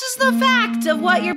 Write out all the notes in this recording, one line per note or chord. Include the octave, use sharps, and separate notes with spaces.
A#3
G#3